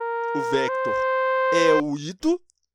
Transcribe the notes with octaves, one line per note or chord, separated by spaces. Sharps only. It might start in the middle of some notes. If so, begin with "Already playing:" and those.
Already playing: A#4
C5